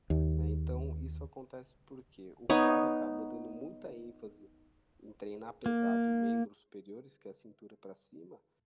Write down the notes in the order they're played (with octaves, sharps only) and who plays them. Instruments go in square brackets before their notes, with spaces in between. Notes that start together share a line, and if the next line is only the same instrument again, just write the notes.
[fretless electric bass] D#2
[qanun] B3 D#4 C#5
[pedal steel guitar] A#3